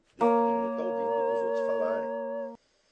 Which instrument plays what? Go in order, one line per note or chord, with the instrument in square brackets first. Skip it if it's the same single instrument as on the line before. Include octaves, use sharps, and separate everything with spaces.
[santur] A#3 [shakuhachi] C#5